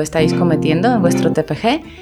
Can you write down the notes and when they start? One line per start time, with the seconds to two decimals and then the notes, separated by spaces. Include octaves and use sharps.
0.19 C3 F3 A#3 F4
1.01 C3 G3 C4 F4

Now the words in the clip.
estáis cometiendo en vuestro TPG,